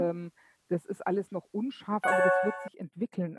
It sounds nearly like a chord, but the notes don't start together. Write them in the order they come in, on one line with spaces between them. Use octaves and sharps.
F#5 C#5 A5